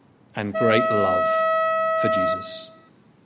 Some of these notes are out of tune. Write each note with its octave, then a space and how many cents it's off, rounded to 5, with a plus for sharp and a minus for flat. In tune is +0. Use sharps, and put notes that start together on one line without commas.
E5 -35